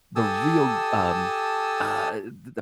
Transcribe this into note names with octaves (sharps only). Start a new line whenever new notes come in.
G4 A4 G#5 A5 D#6 E6